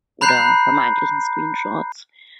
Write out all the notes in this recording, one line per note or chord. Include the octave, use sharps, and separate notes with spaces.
A#5 B5 F#6 G6 C7